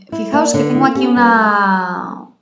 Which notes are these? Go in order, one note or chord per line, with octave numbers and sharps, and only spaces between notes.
E4
A#3 E5
D5
D3 C#5
B4
A#3 E4
C#4 G4
G3 B4